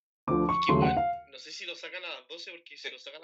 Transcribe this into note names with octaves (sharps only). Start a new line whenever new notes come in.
D2 D3 F3 D6
C#6
D#2 C#3 F#3 A3 C6
F#5
F5